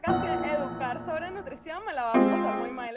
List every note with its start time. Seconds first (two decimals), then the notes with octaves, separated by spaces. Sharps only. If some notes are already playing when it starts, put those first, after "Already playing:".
0.07 A#1 E2 F#5
2.14 G#3 C4 F4 G4 G#4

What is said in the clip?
casi educar sobre nutrición, me la va a pasar muy mal